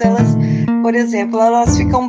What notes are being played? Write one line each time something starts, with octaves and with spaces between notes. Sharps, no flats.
G3
A#2 D3 D#3 A3
A#3
G#1 E2 G#2 D4